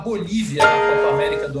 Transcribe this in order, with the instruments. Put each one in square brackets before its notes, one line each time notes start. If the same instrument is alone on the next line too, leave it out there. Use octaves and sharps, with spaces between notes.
[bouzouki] A#3 D#4 G#4 [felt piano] A5 F6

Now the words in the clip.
Bolívia na Copa América do